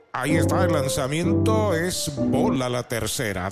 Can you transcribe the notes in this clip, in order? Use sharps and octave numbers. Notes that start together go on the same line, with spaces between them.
G1 F#2 E3 C5
C5
G1 G2 E3
D5
B1 B2 D5
C5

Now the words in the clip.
Ahí está el lanzamiento. Es bola la tercera.